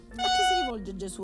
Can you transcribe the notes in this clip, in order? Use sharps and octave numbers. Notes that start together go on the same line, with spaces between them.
F#5